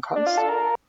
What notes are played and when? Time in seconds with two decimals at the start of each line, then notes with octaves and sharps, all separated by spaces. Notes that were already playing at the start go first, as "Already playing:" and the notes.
0.16 D4
0.27 F4
0.38 A4
0.49 A#4